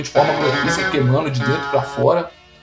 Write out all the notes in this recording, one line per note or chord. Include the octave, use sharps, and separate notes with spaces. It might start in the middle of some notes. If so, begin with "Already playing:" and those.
A2
B2
C#3
E3
F#3
C#3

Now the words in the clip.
de forma grotesca, queimando de dentro para fora.